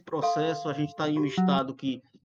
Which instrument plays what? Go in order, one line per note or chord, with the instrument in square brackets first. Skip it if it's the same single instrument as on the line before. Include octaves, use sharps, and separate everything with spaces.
[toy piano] A4 F5 C6
F#4 G4
[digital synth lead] F#3